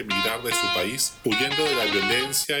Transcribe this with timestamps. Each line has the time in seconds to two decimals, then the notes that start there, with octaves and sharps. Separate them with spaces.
0.11 F4
0.52 F4
1.32 F#4
1.52 G#4
1.66 F#4
1.73 F4
1.82 D#4
1.93 F#4
2.03 F#4
2.12 G#4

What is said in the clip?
emigrar de su país huyendo de la violencia